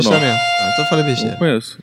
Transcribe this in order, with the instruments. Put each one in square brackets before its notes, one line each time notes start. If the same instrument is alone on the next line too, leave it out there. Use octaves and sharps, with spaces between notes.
[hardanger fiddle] F5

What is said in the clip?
testamentos. Não, então eu falei Não besteira. conheço.